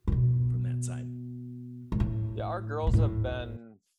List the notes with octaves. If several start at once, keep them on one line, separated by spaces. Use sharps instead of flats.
A#2
B2
G#2
A2
A#2
A2